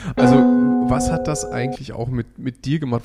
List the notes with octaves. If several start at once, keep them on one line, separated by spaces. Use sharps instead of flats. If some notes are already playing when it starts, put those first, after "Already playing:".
B3 G#4 C5 F#5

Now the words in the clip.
Also was hat das eigentlich auch mit, mit dir gemacht?